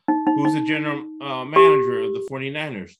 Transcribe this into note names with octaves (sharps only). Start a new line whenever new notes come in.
D#4
D#4
D#4
G4